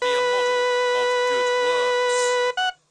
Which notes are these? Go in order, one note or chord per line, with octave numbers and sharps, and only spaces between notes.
B4
F#5